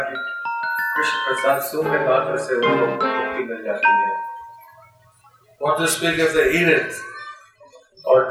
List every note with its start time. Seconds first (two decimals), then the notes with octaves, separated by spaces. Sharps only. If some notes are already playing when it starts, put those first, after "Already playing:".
0.15 F6
0.45 A#5
0.63 F#6
0.79 A6
0.96 C6
1.14 G7
1.38 C#7
1.82 D#2 A3 G#4
2.63 C3 G3 F4 A#4 C6 C7
3.01 G#3 A3 C4 E6
3.83 A#5 G6 D#7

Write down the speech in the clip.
कि कृष्ण प्रसाद सूंघने मात्र से उनको मुक्ति मिल जाती है। और